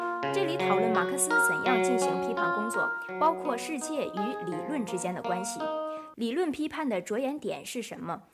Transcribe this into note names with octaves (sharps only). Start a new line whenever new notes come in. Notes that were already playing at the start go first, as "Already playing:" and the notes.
Already playing: A#3 F4
C#3
F#3
F#4
A#4
F#3
C#4
F4
A#4
F#3
B3
D#4
G#4
F3
A#3
A#3
D#4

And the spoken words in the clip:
这里讨论马克思怎样进行批判工作，包括世界与理论之间的关系。理论批判的着眼点是什么？